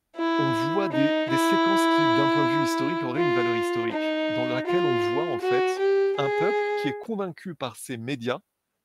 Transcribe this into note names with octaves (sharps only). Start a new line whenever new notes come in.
E4
D#4
E4
F4
D#4
F4
F#4
G4
G#4